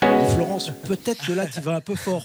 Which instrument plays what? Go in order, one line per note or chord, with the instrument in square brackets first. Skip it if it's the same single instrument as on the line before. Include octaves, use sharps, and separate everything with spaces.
[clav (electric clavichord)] G#3 B3 C#4 F#4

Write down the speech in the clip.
Je disais, Florence, peut-être que là, tu vas un peu fort.